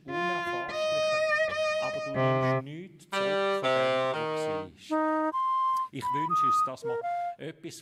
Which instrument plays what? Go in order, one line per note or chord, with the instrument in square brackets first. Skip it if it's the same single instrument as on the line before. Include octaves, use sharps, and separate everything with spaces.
[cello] F4
D#5
D#5
C3
[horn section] G3
C3
D#3
[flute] D#4
C6
B5
D#6
A#4
F5